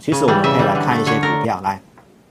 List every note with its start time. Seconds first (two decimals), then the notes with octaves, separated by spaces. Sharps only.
0.12 C#3
0.28 E3 G3
0.44 C#3 E5
0.59 E3 G3
0.75 D3
0.91 A3
1.06 D3 C#5
1.22 A3 A#4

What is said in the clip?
其实我们可以来看一些股票，来，